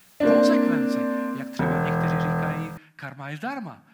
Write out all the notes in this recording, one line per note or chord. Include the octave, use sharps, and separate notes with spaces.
A#3 C4 D4
E1